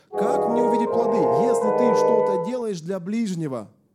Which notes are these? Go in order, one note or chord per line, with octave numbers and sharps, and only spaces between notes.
G2 E3 G#3 F#4 G#4
G#4 A#4
E2 C3 F3 G#3 A#4 C5
G#2 D#3 G3 A4 B4